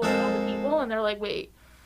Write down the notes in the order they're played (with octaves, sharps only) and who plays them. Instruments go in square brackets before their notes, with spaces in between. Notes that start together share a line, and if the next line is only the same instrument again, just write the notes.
[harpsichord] F2 G#3 A4 A#4 C5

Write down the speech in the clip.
with all the people, and they're like, "Wait,